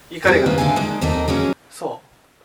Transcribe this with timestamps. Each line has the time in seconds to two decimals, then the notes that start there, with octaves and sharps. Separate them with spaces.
0.24 G3 G#3 C4 E4 F#4
0.46 D#3 A#3 C#4 B4 C5
0.58 D3 G#3 A4 E5 F5 G#5
0.76 G#3 A#3 D4 D#4
1.01 D#2 A3 A#3 C4 A#4 D#5
1.28 F#3 G#3 A#3 C#4